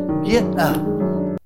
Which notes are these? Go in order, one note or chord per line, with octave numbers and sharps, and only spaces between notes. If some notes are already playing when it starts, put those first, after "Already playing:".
Already playing: F#2 G#3 D4
D#3
G#3
F#2
D4
D#3
G#3
F#2
D4